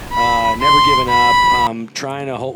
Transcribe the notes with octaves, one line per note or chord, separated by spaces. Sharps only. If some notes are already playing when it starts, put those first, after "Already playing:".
B5
C6
B5